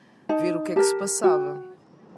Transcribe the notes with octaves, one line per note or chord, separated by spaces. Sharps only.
D#4 A5
G4 A#4 A5
F#4 G5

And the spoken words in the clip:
ver o que é que se passava.